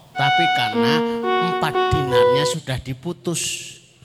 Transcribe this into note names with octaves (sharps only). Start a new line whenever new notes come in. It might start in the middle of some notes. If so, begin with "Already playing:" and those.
F#5
A#3
F#4
F#4
B4